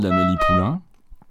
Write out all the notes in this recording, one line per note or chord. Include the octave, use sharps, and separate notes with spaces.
E5
D#5